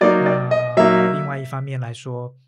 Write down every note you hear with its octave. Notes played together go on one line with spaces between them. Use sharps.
F#3 A#3 D#4 D5
D5
D#5
F#3 A#3 D#4 E5